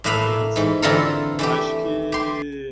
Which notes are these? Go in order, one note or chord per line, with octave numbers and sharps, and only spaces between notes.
A2 A3 A#3 B4 E5 F5
G#2 E3
D3 E3 C4 F4 A4 A#4
E3 A3 G4
G4 C6